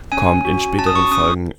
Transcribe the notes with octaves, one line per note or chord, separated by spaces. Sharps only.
C#4 G#5
F#4
C#4 A5
D#6
C#6
C#4 D#6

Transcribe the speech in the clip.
kommt in späteren Folgen